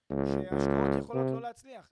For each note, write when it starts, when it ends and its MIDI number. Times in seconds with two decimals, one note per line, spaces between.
0.10 0.40 37
0.52 0.97 37
1.14 1.35 48